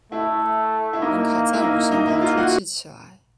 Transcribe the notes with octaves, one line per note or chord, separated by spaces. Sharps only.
A3 E4
E4
A#3 D#4
E4
A#3 D#4
A#3 D#4
E4
F4
F#4